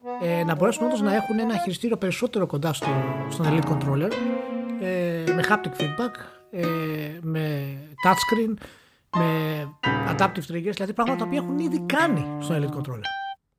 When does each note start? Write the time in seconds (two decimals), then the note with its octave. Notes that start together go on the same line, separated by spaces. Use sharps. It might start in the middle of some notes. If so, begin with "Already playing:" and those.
0.03 B3
0.26 D4
0.53 F#3
0.75 D#4
0.98 C#4
1.13 G5
1.38 B3
1.52 F4
2.82 A2 C#3 E4 G#5
3.44 E2 C#3 D#4
4.11 A#3 C4 B4 C5
5.27 F#4
5.80 D#5
6.63 D#4
8.00 B5
9.14 D#5 A5 C6
9.83 D#1 C#3 B5 G6 B6 F7
11.08 F3
12.00 D3
13.05 G5